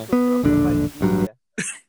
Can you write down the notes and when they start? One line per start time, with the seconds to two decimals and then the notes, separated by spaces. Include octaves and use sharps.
0.13 B3
0.43 E1 A#1 D3 D4
1.01 A1 G2 F#3